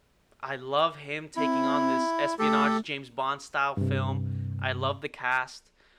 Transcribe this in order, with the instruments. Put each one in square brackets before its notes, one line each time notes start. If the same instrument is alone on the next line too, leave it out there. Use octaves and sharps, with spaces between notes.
[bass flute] C4 [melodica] E4
[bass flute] A3 [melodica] G4 A4
[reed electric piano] G2 C3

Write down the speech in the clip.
I love him taking on this espionage James Bond style film. I love the cast.